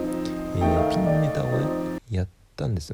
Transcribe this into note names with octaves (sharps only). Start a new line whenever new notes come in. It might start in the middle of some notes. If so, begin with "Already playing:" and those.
Already playing: F3 C4 D#4
D#3 A3 D#4 G5
F5
D#5
D5
F3 C4 D#4